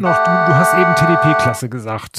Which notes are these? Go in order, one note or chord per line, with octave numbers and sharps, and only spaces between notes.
A3 G4 F#5